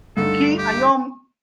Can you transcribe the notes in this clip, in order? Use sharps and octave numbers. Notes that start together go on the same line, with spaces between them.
G2 D3 A3 D#4 A4
G4